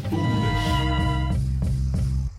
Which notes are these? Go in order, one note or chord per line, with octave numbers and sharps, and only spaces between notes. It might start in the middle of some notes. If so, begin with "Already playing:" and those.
D#3 F5 B5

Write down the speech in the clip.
foolish.